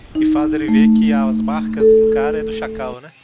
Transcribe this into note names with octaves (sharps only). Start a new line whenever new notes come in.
D#4
A3
A4